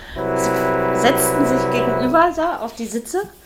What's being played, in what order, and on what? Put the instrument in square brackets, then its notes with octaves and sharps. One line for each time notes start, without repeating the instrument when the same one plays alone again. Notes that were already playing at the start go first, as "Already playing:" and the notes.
[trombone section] C2 C3 F#3 E4 B4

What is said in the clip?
Sie setzten sich gegenüber da auf die Sitze